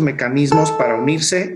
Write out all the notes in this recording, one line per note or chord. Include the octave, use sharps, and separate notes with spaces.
A4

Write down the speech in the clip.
mecanismos para unirse